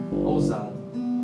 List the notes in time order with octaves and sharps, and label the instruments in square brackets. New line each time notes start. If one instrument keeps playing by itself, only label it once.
[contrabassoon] G1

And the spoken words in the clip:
ousado.